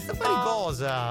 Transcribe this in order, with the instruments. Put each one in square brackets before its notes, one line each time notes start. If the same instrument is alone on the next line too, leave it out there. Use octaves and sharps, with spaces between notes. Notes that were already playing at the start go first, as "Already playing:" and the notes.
[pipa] B3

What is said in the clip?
safari cosa?